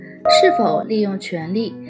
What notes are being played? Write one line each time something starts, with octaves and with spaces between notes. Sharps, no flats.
D#5 F5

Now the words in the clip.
是否利用权力？